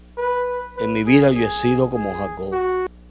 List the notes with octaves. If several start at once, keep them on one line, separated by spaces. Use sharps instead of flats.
B4
B4
G#4
G#4
G#4
F#4